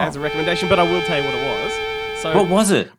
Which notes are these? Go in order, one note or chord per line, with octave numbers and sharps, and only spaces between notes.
A4 G5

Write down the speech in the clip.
as a recommendation, but I will tell you what it was. So What was it?